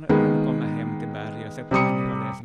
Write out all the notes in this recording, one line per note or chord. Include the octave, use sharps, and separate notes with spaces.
D#3 G#3 A#3 B3
C3 G3 D#6 C#7